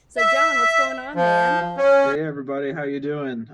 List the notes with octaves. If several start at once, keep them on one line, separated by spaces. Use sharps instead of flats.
E5
F3
C#4